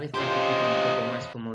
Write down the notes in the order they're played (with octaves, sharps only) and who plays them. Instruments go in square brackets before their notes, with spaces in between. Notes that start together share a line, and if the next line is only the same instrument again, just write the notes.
[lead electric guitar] C#4 G4 [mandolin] F4 C5 C6 [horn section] D#5